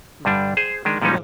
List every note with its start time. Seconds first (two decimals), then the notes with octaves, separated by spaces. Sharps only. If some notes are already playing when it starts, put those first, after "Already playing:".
0.25 G2 D3 G3 D4
0.57 G#4 C5
0.85 D#3 G#3 D4
1.02 A#2 F3 G3 G#3 C#4 D#4